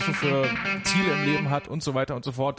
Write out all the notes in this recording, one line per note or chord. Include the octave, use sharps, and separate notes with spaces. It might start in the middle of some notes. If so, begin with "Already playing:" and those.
G3
F3
A#3
G3
G3